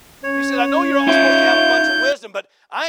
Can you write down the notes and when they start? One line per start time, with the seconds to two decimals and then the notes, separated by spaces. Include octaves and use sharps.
0.23 C#4 C#5
1.07 D#4 F4 E5 G6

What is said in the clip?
He says, I know you're all supposed to have a bunch of wisdom, but I